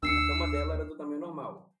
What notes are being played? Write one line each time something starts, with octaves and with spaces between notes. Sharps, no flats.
D#2 D4 E6 C7 C#7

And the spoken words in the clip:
A cama dela era do tamanho normal.